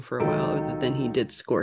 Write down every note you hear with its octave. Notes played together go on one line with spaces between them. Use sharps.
C#2 D#3 F#3 D#4 A4 D7